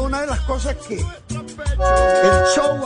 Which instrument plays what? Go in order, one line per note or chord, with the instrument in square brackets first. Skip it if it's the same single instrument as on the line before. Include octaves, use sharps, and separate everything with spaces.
[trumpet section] F#4 [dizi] C#5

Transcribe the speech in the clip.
una de las cosas que el show,